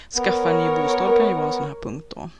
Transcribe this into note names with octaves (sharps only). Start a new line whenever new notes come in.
B3 A#4 C#5